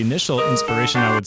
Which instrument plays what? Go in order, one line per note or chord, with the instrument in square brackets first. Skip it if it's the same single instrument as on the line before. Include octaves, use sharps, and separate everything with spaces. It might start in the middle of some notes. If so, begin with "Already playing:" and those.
[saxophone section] G#3 A#4 D#5
[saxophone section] D3 [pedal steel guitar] A4
[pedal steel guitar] D4 G4 C5 [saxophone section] F#4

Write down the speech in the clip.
initial inspiration I would